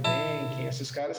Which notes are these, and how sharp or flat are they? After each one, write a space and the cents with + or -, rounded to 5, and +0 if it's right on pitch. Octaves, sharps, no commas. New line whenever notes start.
E4 +10 A5 +30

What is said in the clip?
banking, esses caras